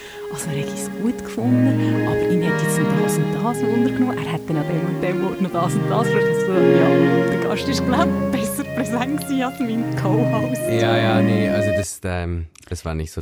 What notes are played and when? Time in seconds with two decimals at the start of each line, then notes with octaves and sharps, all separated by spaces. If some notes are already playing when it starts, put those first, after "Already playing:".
Already playing: G#4
0.36 C#3 G3 A#3
1.39 A#2 G#3 C4 D#4
1.91 G#4
2.42 D#3 G3 A#3 A#4
2.94 G#4
3.45 A#2 G#3 C4 G#4
4.47 D#3 A#3 C#4 F4 G4
4.99 F4
5.50 C3 D#3 G3 A#3 G4
6.02 A#4
6.53 C3 F3 A#3 C#4 F4 G#4
7.04 A#4
7.55 F2 C#3 G3 C5
8.07 C#5
8.58 F2 C#3 F3 D#5
9.09 F5
9.61 C3 D#3 G#3 C4 D#4
10.12 D#5
10.64 G#2 G3 C#4 F4
11.15 D#5